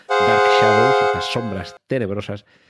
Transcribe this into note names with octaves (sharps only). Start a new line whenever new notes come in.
G#4 C5 F5 F#5